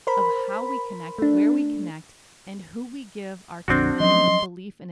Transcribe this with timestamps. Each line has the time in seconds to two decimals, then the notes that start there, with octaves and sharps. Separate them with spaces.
0.07 A#4 C5 B5
1.18 A3 D4
3.68 A#1 F2 D3 C4 D4 F#4
4.00 F3 F#3 C#4 D#5 C6